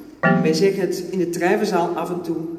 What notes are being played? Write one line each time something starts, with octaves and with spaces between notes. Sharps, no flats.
E3 F#3 A#3 B3 G4